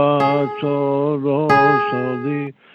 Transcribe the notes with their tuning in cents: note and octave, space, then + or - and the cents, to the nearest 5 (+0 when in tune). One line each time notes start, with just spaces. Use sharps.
G#4 +15
G#4 -5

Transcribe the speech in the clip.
so ro so di